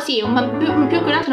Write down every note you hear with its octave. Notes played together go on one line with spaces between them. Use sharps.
A2 B3
C#4
A3
D4
A2 F#4
G#4
F3 A4
G#4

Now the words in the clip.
sì, un, più, più, che un altro